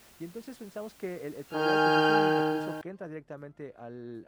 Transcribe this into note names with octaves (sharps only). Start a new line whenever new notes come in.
D#3 G#5 F6 G6